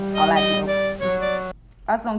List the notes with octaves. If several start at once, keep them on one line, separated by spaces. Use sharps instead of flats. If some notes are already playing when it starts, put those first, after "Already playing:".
Already playing: G3
D#5
D#5
D5
F#3 C#5
D5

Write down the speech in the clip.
a legjobb. Azon